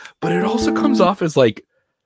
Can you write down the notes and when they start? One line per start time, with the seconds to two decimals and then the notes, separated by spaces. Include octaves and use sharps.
0.23 A4 G5
0.41 A3
0.62 E4
0.81 A3